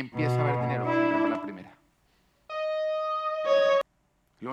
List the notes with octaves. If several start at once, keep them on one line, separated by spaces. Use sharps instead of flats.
B2
D4 E4
D#5
C#5